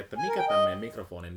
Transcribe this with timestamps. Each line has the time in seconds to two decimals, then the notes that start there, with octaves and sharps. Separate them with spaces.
0.18 G#5
0.28 A#4
0.38 G5
0.49 D#5